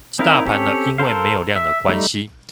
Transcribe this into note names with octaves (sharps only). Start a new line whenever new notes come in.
C4 D#4 E4 A#4 F5
C4 C#4 G4 A4 C#5
A4 A#4 C5 F5
E5
G3 A3 D#4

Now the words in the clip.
大盘呢，因为没有量的关系，